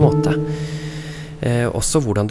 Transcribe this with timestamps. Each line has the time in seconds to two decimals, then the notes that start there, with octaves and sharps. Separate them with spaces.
0.01 D3 D#3 A4